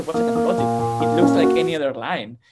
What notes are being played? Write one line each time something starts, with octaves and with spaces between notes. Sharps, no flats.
A#3
A#3
A#2
A#2
A#3
C#4
F#4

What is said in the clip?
a website and plot it, it looks like any other line.